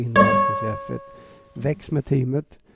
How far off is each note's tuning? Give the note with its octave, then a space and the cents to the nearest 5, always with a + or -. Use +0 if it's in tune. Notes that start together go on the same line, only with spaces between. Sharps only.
C#5 -10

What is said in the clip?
in Marcus i F1. Väx med teamet.